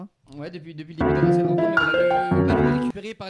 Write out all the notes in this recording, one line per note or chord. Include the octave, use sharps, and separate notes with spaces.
D2
F3
F3
E4
F6
C5
G5
F#2
D2
B3